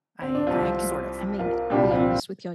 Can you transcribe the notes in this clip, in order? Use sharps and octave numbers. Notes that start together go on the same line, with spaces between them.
C4
D4
C2 C3 F3 C4 F4
F4 A#4
C2 A#2 G3 D4 G4
C4 F4